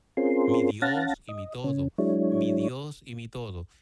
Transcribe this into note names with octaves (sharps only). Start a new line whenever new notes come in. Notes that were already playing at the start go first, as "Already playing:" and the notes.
C4 C#4 F4 G#4 A#4 C6
C#4 F5 F#5 A5 A6 A#6
D#5
C#3 C#4
F#3 G#3 D4 E4 C#5